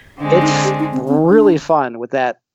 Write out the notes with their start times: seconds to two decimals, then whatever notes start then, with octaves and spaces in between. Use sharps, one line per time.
0.19 D3 G#3 C4 D4
0.42 D#4
0.65 G4
0.79 D#4
0.94 C4
1.08 C4
1.30 D4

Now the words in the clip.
it's really fun with that